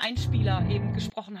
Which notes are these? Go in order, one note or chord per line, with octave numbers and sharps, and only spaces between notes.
F#2 B2
A#2 F3 A3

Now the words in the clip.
Einspieler eben gesprochen